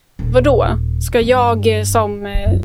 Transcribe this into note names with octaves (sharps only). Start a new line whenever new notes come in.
D#1
G2
F#2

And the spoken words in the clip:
vadå, ska jag eh, som